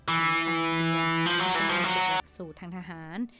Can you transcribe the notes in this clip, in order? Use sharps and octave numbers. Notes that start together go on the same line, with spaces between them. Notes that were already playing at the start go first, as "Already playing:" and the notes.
E3
F3
F#3
E3
F3
F#3